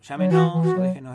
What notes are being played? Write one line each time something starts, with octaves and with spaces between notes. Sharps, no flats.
F#3
E3 F#4
E3
F#4
F#3